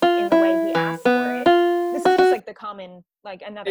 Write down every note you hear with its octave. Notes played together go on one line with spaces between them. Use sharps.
F4
E4
E3
B3
F4
F#4
F#4